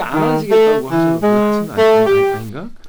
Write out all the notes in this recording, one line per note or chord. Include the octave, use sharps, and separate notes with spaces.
D#3
A3
E3
G#3
A3
G4